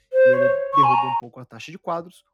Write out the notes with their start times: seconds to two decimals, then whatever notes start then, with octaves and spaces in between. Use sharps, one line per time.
0.13 C5
0.33 C#5
0.74 C#6
0.84 G#5
0.94 A#5